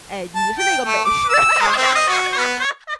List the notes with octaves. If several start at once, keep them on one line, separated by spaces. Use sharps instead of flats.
A5
G5
A3
D6
E6
G#3
C4
D#5
F#4
B3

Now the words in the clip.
哎，你是那个美式，